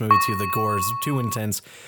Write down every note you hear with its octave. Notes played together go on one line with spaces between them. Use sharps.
C#6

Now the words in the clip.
movie to. The gore's too intense.